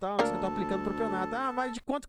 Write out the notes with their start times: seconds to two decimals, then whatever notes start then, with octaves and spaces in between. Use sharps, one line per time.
0.19 D2 A#3 D4 A4 A#4 A5